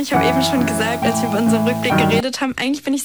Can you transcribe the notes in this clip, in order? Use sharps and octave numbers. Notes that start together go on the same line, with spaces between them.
F#2 E3 F#5
F#2 E3
A2 E3 G5
A2 E3
G2 D#3 F#3 G5